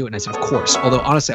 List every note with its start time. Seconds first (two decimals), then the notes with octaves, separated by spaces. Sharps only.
0.13 G#3
0.27 D#5
0.33 A4 C#5
0.40 G#3
0.54 B4 D#5
0.68 C#4
0.74 C#5 E5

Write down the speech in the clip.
do it, and I said, of course. Although honestly,